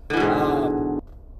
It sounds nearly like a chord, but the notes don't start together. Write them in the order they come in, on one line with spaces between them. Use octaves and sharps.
D3 E3 B2 G#2